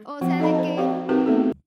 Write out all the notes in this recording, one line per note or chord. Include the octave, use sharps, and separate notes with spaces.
F3 C4 F#4 F#5
D#4 A4 D#5 F5 A#5 B5
C5 A5
C4 F#4 G4 D5 F5
C4 D#4 F#4 G4 A#4 B4
A3 B3 C4 D#4 G#4 A4